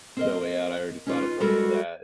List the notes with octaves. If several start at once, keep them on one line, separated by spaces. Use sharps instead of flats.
C4 A#4 D#5
C#4 D#4 F4 B4
G3 G#3 F#4 A4 A#4